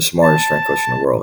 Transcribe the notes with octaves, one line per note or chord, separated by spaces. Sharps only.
A5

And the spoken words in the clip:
smartest strength coach in the world.